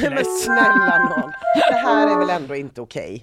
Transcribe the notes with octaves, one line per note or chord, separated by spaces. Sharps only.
F#4 A4
G5 C6 F6 G6
E5 F5 F6
D4 G#4 C#6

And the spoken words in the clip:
men skelett. snälla någon, det här är väl ändå inte okej?